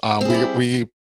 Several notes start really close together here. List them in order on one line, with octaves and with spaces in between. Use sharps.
C4 G#4 E4 G3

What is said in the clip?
Um, we we